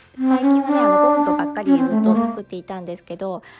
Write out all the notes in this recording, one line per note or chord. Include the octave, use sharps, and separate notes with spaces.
C4
C#4
D4
C#4
C4
A3
A3
A#3